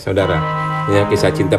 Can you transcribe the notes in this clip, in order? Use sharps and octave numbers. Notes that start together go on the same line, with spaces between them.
D#3 C4 B5
G#3 D#4
D#3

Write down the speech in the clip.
saudara ya kisah cinta